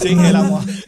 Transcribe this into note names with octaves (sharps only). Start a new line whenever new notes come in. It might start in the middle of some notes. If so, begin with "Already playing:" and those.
F#4
F3
G3